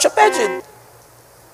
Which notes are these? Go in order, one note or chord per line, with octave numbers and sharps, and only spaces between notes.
C4 F#4
F4
F#4